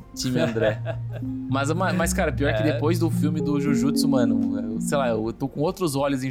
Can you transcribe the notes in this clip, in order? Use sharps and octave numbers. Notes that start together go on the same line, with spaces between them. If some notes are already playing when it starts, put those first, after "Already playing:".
C4
A#2
A#2
A#2
C4
A#2
F#3
C2
A#2
A#2
A#2
F3
G#4
A#3
C#4
A#3
A#3
F3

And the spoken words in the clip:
Time André. mas, ma- mas, cara, pior que É. depois do filme do Jujutsu, mano, eu- sei lá, eu tô com outros olhos em